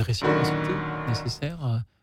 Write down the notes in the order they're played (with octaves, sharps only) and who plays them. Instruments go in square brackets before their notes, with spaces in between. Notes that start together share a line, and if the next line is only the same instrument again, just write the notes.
[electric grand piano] F#2 A#2 D3 D#3 F#4 B5